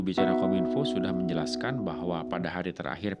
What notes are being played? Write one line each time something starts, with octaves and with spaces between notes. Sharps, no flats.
B3 D#4 F#4 E5 F#5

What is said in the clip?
bicara Kominfo sudah menjelaskan bahwa pada hari terakhir